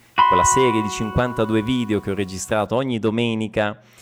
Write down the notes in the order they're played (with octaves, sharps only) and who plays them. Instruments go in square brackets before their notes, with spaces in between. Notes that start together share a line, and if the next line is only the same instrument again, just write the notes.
[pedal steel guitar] F#4 B5 C6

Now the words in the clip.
Quella serie di 52 video che ho registrato ogni domenica.